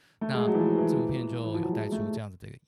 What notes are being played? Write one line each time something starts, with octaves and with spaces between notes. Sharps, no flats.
A3
G#3
F#3
E3
F3
E3
E3
F3
F#3
G#3
A3